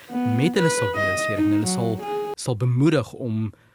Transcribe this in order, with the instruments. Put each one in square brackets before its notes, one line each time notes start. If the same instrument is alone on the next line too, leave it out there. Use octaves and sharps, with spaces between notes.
[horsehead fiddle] B3
B4
D#5
D#4
F#3
G#4